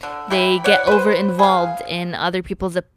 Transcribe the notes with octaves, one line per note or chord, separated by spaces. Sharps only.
D3
E4 G4 B5
C#5 D5 F#5
B4 C5
G#4 F5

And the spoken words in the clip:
they get over involved in other people's